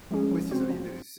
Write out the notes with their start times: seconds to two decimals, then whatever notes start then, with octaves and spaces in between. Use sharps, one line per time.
0.11 F3 G#3 C#4 G#4
0.31 F3
0.51 C4 F#4 C5
0.70 F3